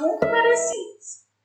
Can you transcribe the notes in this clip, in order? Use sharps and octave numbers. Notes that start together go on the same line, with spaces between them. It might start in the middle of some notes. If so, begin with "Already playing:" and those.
E5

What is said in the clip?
muito parecidos